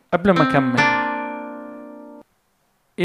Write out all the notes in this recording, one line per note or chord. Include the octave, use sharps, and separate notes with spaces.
C4
A#3 D4 F4